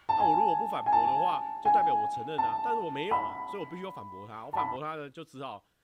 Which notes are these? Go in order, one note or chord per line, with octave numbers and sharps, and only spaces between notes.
A5
G#5
G#5
A5
G#5
A5
B5
A5
B5